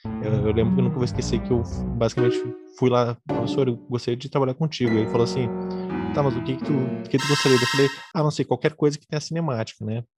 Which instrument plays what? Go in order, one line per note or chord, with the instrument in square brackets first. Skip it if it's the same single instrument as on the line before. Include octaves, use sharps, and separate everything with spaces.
[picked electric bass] A2
C3
E2
F#3
D#3
G2
A#1
G3
F2
B1
[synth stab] D#4 F#4
D2 G#2 C#3 F#3 D4
[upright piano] E1 A#3 B6 [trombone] F#3
[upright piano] E2 G#2
[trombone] E4
[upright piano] A#2 F#3 A3 [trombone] A#3
[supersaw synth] A#5 C6 E6 G6 G#6 A#6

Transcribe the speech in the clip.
Eu, eu lembro que eu nunca vou esquecer que eu basicamente fui lá, professor, eu gostaria de trabalhar contigo. Ele falou assim, tá, mas o que que tu, que tu gostaria? Eu falei, ah, não sei, qualquer coisa que tenha cinemática, né?